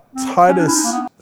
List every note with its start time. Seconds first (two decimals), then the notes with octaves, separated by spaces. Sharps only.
0.15 C4
0.49 C#4
0.58 D4
0.67 E4
0.75 D#4
0.84 A#3
0.92 B3